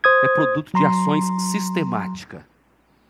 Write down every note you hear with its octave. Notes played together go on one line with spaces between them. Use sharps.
C5 D#6 G#6
F#3 A#5 C6